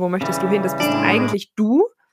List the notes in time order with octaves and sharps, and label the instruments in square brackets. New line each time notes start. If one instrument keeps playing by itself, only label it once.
[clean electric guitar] C#3 E3 G3
[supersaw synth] A2 G#3 [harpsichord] D4